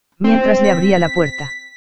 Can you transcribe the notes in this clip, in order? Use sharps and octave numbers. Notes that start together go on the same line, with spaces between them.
C4
B6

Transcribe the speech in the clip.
mientras le abría la puerta.